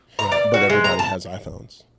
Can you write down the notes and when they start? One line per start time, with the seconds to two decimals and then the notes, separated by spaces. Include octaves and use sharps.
0.19 A#5
0.32 D5
0.54 F#4
0.70 G#3
0.84 A#5
0.99 A5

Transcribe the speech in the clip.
Right. but everybody has iPhones.